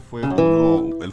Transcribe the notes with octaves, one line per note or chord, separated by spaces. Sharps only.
C#3
F#2
E3